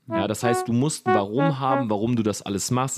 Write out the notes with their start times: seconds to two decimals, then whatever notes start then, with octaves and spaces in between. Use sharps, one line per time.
0.11 E4
0.43 F#4
1.07 F#4
1.38 C#4
1.70 C#4